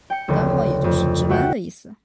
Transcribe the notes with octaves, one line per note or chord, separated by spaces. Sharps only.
G5 C#7
F1 D2 C#3
F2
A3 F#4 E5 F#5 G5